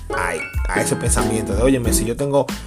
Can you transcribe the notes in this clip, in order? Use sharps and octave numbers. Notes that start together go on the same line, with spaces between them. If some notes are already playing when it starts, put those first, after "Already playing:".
G#4 A4 C#5 C#6 F#6
F6 C#7 E7
E2 G2 G#4 G6
G#3 A3 B3 E4 F#4 G#4
F#2 A2 E3 G3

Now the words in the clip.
a, a ese pensamiento de, óyeme, si yo tengo